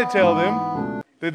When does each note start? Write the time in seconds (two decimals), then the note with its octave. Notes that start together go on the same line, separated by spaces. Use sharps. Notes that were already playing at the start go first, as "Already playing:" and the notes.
Already playing: B3
0.17 G#2 E3 G#3
0.75 C#2 B2 A3 D4